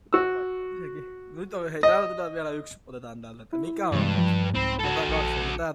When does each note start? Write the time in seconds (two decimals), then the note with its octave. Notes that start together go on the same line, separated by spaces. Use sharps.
0.13 F#4 E6
1.83 D#5
3.53 E4
3.92 G2 C3 E3 G#3
4.17 F3
4.55 C2 G#2 C4 B5
4.79 F#4 A4
5.08 A#1 C#7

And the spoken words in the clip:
pitää paikkaansa. Sekin. Nyt on, hei, täällä otetaan vielä yksi, otetaan täältä, että mikä on, Kaksi vielä. no tää on kaksi, mutta tää